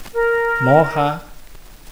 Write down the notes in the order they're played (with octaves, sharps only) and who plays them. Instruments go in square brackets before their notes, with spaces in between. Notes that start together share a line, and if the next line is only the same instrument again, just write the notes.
[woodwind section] A#4